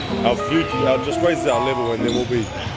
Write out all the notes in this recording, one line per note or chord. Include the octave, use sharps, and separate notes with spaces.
G3 A#3 G4
G#4 D5 D#6
A2 C3 C4 A#4 A5 D#6
E4 F4 E5 F5
E5 G#5 A#5 B5 C#6
A3 B3 C4 D4 D#4 F4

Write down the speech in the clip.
our future, our just raises our level, and then we'll be